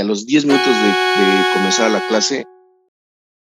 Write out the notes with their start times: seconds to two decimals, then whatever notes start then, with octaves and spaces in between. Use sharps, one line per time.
0.49 F#4 G#5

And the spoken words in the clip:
a los 10 minutos de, de comenzar la clase,